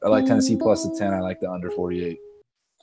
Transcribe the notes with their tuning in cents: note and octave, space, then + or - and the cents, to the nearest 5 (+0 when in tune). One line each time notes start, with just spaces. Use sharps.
C4 +15
E4 -25
G#4 -5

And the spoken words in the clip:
I like Tennessee plus the 10. I like the under 48.